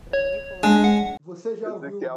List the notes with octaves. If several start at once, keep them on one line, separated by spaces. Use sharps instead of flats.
C#5
G#3 D4
F#5